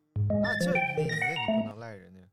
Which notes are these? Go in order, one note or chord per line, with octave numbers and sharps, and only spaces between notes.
G#2
G#3
A6
F3
G5
D#3
A#6
F#5
A#5
A3